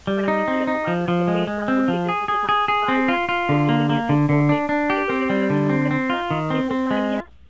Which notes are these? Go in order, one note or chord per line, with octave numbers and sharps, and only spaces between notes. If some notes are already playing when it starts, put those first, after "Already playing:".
G3
D#4
C4
D#4
F3
F3
G#3
G#3
C4
F3
G#4
G#4
G#4
G#4
C4
F4
F4
D3
A#3
A#3
D3
D3
D4
D4
G4
C4
G3
D3
C4
C4
F4
D#3
C4
C4
G#3